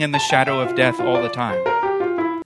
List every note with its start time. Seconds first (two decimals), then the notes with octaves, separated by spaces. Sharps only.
0.14 A5
0.30 G5
0.47 E5
0.65 F4
0.81 E4
0.99 F4
1.15 D5
1.49 C5
1.66 A#4
1.83 G4
2.00 F4
2.18 E4